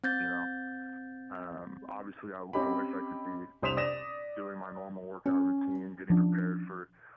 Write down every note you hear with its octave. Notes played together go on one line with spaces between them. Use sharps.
C4 G6 A6
C4 C#4 G4 D#5 B5
C2 C5 D#6 B6 E7 F7
D5 D#6 A#6 E7
C#4
F3 C#4 D4